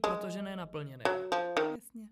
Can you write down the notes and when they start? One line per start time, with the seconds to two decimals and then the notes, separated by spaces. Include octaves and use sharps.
0.04 G#3
1.05 F#3
1.32 F3
1.57 D#3